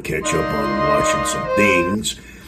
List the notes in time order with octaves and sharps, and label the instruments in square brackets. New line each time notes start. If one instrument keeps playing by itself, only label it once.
[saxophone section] A#3 D4 D#4 [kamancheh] D#5 C6
[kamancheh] C5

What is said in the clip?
catch up on watching some things.